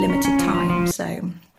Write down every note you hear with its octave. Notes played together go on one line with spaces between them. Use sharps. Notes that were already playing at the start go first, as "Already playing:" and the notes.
Already playing: A#5
C#4
C#4
F3
F3
F3